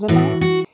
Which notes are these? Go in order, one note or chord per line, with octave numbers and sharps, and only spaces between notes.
A2 E3 F#4
F#4